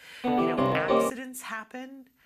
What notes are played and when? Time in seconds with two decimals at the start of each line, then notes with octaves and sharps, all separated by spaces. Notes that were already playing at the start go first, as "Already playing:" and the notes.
0.24 D3 B3
0.38 E4 G4
0.58 G2 C3 C#4 C6
0.72 D#3
0.88 A#3 C#4 D#4 G4 C5 C#5